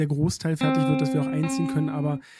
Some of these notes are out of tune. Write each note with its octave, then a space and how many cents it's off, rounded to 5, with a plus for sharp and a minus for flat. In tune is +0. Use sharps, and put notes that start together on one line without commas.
C4 +10
C4 +45